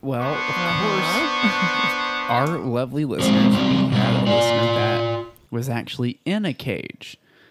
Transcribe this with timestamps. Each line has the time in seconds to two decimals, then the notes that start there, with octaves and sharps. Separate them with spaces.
0.20 B3 D4 C5 C#6
3.20 F3 G#3 C4
3.53 C3 F#3 G3 C4
3.92 B2 G3
4.27 F4 D5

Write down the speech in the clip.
Well, of Uh-huh. course, our lovely listeners, we had a listener that was actually in a cage.